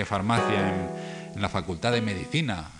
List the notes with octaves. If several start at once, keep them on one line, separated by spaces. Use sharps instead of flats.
F#3 G3 D#4 F#4 G#4 B4
E3
B3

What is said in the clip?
y farmacia en en la Facultad de Medicina,